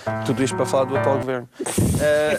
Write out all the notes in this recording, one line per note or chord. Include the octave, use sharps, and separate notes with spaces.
A2 E5
F#3
A2 D5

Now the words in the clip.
Tudo isto para falar do atual governo.